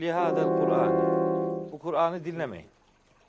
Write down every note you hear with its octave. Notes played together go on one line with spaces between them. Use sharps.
E3 G3 C#4 F4 F#4 C5